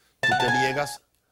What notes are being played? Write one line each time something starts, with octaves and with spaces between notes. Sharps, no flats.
A5
F#5
A5
G#5